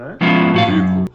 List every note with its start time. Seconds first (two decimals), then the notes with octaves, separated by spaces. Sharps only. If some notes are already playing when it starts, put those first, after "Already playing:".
0.21 F3 G#3 B3 C#4 E4 F4
0.54 A2 F#4 F5
0.68 F#2